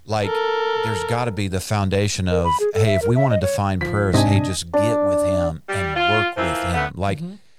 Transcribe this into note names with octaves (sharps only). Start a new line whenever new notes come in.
A4 A#4
A#4
B5
G#4
A4
E5
A#4
E5
D#5
C#5
F3 B6
G#2 C3 D4 D#5 G#5
D4
G3
F4
E3 F3 A#3 C4
F#2 A3 B3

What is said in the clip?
like there's got to be the foundation of hey if we want to define prayers hey just get with him and work with him like Mm-hmm.